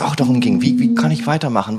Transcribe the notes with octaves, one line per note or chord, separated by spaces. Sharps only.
B3
A#3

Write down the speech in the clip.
auch darum ging, wie, wie kann ich weitermachen,